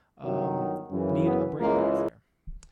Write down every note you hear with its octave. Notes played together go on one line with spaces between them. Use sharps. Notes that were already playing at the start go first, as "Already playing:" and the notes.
G1 F#2 D#3 F#3
F#2 C#3 E3
B3
C#2 C#3 E3 G#3 A#3